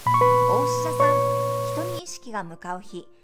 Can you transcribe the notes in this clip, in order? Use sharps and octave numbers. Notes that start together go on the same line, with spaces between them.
A#2 B5
C#6
B4 B5
A#2 C#5 C#6